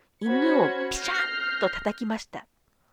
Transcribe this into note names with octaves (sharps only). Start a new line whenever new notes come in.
C#4 F#4 C5 B5 G#6 C#7
F6 G6 A#6 C7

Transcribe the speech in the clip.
犬をピシャンと叩きました。